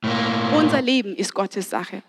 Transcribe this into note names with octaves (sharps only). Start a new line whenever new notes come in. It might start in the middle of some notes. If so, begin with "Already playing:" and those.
A2 A#3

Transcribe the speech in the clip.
Unser Leben ist Gottes Sache.